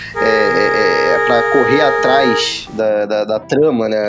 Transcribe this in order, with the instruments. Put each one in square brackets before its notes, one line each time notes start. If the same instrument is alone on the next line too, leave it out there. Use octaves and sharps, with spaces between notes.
[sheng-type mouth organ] G#4 A#4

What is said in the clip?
é, é, para correr atrás da, da, da trama, né?